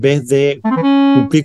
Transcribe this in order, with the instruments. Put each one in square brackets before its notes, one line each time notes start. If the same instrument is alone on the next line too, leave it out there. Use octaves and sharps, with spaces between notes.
[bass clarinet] A3
C4
E3
C#4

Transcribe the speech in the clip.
vez de cumplir